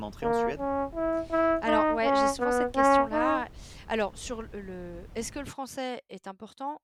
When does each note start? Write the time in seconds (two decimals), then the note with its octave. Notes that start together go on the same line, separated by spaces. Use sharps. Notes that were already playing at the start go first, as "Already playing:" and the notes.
0.22 A#3
0.59 C#4
0.95 E4
1.31 E4
1.67 D#4
2.03 C#4
2.40 B3
2.76 C#4
3.12 D#4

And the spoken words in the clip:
d'entrée en Suède? Alors, ouais, j'ai souvent cette question-là. Alors, sur le- est-ce que le français est important?